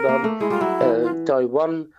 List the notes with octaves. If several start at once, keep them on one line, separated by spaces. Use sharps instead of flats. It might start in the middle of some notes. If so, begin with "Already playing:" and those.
Already playing: A#4
A#3
A3
G#3 E4
G3 F4
F#3 E4
E3
F4